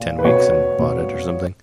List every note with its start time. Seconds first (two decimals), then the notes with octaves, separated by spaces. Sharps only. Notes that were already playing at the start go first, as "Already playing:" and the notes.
Already playing: A#2
0.19 B4
0.24 B2 C#5
0.79 B2